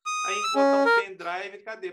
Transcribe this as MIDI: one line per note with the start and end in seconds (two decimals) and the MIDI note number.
0.06 0.43 87
0.43 0.54 88
0.56 0.83 61
0.85 0.98 70